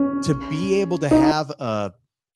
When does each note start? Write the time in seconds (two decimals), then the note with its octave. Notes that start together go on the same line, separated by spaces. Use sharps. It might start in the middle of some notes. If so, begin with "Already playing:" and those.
Already playing: C#4
1.11 D#4